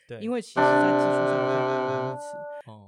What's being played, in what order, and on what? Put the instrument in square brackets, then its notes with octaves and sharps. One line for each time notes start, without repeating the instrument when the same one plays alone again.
[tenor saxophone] C3 [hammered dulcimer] D4